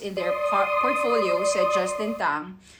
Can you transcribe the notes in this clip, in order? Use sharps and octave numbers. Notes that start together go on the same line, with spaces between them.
D5 C6 D#6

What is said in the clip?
in their portfolio, said Justin Tang,